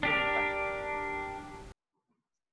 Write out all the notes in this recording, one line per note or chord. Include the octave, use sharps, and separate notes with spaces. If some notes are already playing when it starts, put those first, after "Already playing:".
D4 G4 A#4